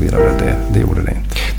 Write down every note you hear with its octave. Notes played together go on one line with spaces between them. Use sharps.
E4 G4 A#4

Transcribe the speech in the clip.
vidare. Det, det gjorde det inte.